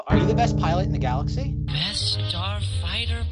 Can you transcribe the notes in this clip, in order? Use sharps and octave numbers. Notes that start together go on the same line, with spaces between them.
A#1 D#2 D3 G#3